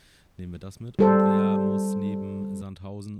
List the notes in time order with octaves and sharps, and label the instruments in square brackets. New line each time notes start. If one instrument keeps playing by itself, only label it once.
[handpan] G3 A4 C5